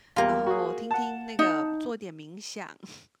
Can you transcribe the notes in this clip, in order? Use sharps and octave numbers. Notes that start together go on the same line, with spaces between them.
E2 G3 A#3 F4
F#4 G#4
F#5 A5
D#4